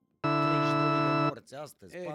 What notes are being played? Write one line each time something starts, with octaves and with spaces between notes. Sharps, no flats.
D3 E4 E6